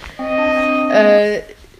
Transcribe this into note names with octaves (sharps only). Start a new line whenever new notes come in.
C4 D#5
D4
D4
C4
A#3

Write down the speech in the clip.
äh,